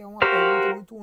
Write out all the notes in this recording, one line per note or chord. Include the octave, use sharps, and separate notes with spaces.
F#4 G4 A#4 C5 F5